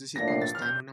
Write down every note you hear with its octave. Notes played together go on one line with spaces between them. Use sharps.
A2 F3 A#3 D4 A#6
C7
A6
F6
G6